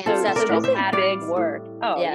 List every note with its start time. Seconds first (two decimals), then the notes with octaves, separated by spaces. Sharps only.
0.06 C4 F4 A4
0.28 E5
0.36 A#4 D5
0.49 A2
0.64 C5 E5
0.92 G3 D5 F5
1.36 A2